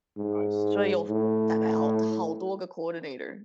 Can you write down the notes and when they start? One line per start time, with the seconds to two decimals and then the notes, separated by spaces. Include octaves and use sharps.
0.17 G#2
1.09 A2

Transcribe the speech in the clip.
I see。所以有大概好好多个 coordinator。